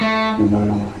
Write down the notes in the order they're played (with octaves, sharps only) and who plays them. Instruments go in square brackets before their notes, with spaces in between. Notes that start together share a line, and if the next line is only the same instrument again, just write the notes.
[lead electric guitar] A3